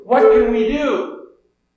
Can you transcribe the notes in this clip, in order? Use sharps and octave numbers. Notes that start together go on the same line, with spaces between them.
A4